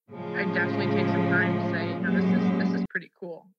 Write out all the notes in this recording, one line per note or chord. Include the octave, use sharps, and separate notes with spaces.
A2 C#3 F3 G#3
F#2 A#2 F#3 G#3 G4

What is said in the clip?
I definitely take some time to say, you know, this is this is pretty cool,